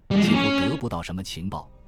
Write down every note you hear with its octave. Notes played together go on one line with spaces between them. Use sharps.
G3
G#3
F3
A#3
C#4